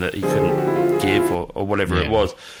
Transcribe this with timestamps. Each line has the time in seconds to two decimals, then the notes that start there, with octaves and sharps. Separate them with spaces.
0.22 D3 F3 G#3 G#4
0.31 A4
0.39 G#4
0.49 G4
0.58 F#4
0.67 E4
0.76 F4
0.92 G#4
1.01 F#4
1.10 F4
1.19 E4